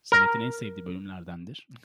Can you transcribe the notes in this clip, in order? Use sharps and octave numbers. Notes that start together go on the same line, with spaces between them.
A#4